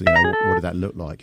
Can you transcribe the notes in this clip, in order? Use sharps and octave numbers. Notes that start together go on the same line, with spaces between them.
E5
A#5
G#4
A4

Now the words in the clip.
You know, what, what did that look like?